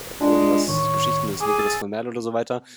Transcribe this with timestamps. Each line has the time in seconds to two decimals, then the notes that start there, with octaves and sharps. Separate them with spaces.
0.21 G#3 D4 F4 D#5
0.68 A2 D#3 C#5
1.41 G#4 D6
1.59 E6 A6